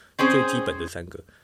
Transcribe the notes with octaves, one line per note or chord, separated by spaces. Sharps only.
C4 C#4 G#4 C5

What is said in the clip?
最基本的三个。